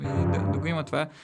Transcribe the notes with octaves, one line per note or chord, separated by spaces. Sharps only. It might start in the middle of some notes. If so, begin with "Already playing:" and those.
G2
F2
G2